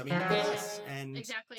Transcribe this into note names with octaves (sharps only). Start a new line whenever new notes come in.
F3
F#3
G#3